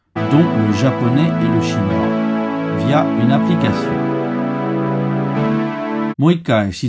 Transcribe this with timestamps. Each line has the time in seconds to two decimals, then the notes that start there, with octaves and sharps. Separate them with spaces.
0.15 A2 E3 B3 E4
1.88 A2 E3 A3 C#4 E4
3.61 C#3 G3 B3 E4
5.35 D3 A3 E4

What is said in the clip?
dont le japonais et le chinois, via une application.